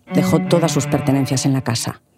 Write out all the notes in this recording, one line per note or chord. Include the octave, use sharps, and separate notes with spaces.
F#3
D3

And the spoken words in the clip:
Dejó todas sus pertenencias en la casa,